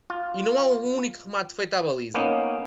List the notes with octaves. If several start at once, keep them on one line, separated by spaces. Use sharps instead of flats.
F4
A#3 B3 C#4 D#4